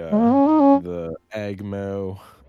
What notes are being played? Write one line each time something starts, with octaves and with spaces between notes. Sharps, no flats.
G#3
A#3
C#4
D#4
C#4